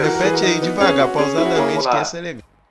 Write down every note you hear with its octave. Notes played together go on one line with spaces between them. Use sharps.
E3 F#4 A#4
F#4 A#4
E3 G#4 B4
F#4 A#4
D#4
B3
C#4 G#4
C#4 F#4
C#4 G#4
E4
F#4
A#3 G#4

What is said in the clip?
Repete aí devagar, pausadamente, que essa é legal.